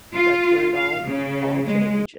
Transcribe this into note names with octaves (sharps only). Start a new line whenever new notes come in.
F4
F5
C#3
G#3